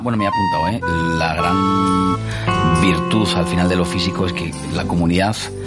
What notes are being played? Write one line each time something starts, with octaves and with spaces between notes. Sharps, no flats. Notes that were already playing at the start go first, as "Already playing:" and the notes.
C6
A#5
B4
A4 C#6
F3 F#4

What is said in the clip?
Bueno, me he apuntado, ¿eh? La gran virtud al final de lo físico es que la comunidad,